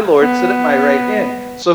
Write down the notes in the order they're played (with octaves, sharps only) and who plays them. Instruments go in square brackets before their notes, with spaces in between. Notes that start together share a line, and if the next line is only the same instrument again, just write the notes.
[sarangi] B3